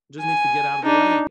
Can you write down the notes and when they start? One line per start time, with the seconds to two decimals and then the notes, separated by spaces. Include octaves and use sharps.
0.21 G#5
0.83 D4 D#4